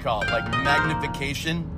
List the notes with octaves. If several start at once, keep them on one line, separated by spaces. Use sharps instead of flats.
G5
A#2 F5
A#2
D#5
D#4 A#4
C5
A#3
A#2